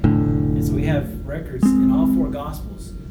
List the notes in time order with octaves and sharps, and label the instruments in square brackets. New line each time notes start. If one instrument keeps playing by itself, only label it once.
[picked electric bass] F1 A2 D3
G#3 C4